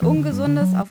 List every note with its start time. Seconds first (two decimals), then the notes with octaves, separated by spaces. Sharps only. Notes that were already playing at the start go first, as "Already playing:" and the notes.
0.02 E2 E3
0.17 D3
0.32 G2
0.47 D3
0.61 F#3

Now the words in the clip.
Ungesundes auf